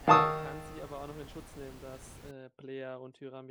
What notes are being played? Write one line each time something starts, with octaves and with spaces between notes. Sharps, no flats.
D#3 F5 A5 C#6 D#6 E6